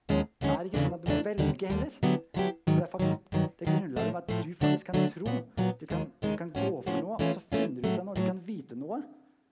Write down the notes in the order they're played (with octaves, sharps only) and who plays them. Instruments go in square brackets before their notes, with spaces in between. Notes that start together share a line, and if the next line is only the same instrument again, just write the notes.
[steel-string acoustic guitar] D#2 D3 F3 G#3 C#4
D#2 D3 F3 G#3 C#4
E2 C#3 E3 A3 D4
E2 C#3 E3 A3 D4
D#2 D3 G3
D#2 D3 G3
D3 F#3 B3 E4 G4
D3 F#3 B3 E4 G4
G#2 D#3 F#3
G#2 D#3 F#3
G2 D#3 F#3
G2 D#3 F#3
A2 F3 A3
A2 F3 A3
D3 F#3 A3 D4
D3 F#3 A3 D4
A#2 F#3 B3
A#2 F#3 B3
D#2 D#3 G#3
D#2 D#3 G#3
A2 F3 A#3 C#4 F#4
A2 F3 A#3 C#4 F#4
E3 A3 C#4 F4
E3 A3 C#4 F4
A2 F#3 A3
A2 F#3 A3